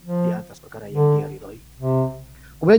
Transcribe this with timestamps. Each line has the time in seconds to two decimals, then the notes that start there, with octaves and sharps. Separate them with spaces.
0.03 F3
0.91 D3
1.78 C3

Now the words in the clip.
di atas perkara yang dia ridhoi. Kemudian